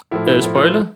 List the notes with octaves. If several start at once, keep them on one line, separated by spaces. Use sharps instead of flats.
A2 F3 A3 E4
E4
A2 F3 A3
F4